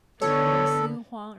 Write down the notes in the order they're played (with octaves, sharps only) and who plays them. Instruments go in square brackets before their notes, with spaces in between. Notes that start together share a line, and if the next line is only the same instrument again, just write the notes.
[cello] D3 B3 [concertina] A4 [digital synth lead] C#5